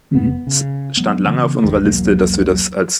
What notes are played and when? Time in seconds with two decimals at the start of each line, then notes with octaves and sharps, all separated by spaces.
0.14 F1 B3
0.47 C#3
0.97 F#3 B3
1.23 C#3 E3 B3 C#4
1.63 G1 E2 D#3
1.81 E1 B1 F#3 A#3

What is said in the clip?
Mhm. Es stand lange auf unserer Liste, dass wir das als